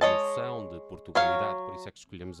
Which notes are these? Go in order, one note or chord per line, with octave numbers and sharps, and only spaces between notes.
G#3 C#5 D#5 A5
F#3 C#5 F5